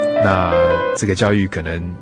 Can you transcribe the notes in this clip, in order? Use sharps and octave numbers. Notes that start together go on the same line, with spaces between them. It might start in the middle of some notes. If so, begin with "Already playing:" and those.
Already playing: A2 D4 D5
E5
C5
B4